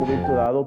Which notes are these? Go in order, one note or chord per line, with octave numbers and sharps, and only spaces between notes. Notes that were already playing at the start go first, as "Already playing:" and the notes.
Already playing: F3 G#5
F2
G5